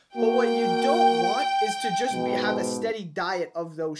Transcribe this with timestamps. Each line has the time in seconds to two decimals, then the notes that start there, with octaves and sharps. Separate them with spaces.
0.16 A#3 F#4 G5
2.12 G#2 B2